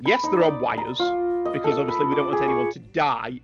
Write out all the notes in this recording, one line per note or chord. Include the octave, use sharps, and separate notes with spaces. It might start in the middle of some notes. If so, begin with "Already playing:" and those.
B5
D#4
D5
A#5
F4
D#5
A4
B4
D6
G#4
C#6